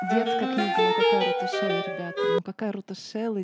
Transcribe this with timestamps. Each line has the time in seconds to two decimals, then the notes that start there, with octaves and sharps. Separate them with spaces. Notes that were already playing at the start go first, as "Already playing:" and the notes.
Already playing: F#5
0.10 A3
0.25 A#3
0.42 C4
0.58 F4 G5
0.73 A5
0.78 A4
0.89 A#5
1.00 A#4 G#5
1.21 B4 G5
1.38 F#5
1.53 G4 D#5
1.69 G4 D5
1.85 C#5
2.17 G#4 B4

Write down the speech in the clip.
Детская книга, ну какая Рута Шейл, ребята? Ну какая Рута Шейл?